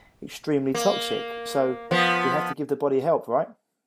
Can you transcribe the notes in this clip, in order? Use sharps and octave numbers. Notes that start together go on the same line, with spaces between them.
A#3
F3 B3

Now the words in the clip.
extremely toxic. So we have to give the body help, right?